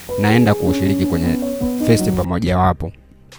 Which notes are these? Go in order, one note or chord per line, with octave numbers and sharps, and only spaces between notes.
B4
G#4
G#4
C#4
C#4
C#4
B3
C#5
B3
D#4
F#3